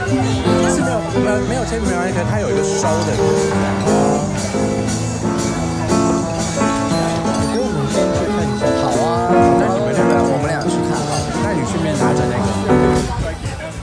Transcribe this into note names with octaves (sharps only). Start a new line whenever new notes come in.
C3
F3 A3 C4
E3
G3 B3
E3
G3 B3
G#2
D#3 G3
G#2
D#3 G3
G2
D#3 G#3 C4 F4
G2
D#3 G#3 C4 F4
E2
C#3 F3 A3
E2
C#3 F3 A3
E3
A3 C#4
E3
A3 C#4
G#3
C4 E4 A4 D5
G#3
C4 E4 A4 D5
A#2
F3 A#3 C#4 F4
A#2
F3 A#3 C#4 F4
D3
F3 A#3 D#4
D3
F3 A#3 D#4
G2
D3 F#3 B3
G2
D3 F#3 B3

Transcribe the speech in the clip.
是没有呃没有签名啊，可它有一个收的人这样。哦。我觉得我们先去看一下。好啊，那你们俩我们俩去看好了。那你顺便拿着那个。